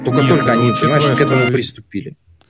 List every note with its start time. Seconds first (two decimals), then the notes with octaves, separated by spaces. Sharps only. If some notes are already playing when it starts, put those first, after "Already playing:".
Already playing: C3 D#3 A3 C4
0.10 D#5
0.18 F5
0.26 D#5
0.78 C3 D#3 A#3 D#4
1.16 D#5
1.28 F5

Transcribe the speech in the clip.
Только, Нет, только они, понимаешь, к этому приступили.